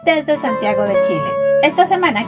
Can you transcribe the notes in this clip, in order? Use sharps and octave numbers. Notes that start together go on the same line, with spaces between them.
C5
C#5